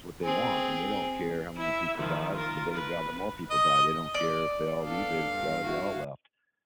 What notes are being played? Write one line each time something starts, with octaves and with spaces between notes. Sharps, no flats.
C4 G#4
E4 E5
D#3 F3
F4 A#4
B4
D#5
D5
B3 D4 A4 F5
G2
E4 F#4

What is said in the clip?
what they want. And they don't care how many people die, but they'd rather more people die. They don't care if they all leave; they'd rather they all left.